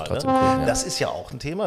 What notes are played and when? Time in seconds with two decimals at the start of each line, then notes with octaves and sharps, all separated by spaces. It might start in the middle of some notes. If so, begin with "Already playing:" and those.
0.24 C4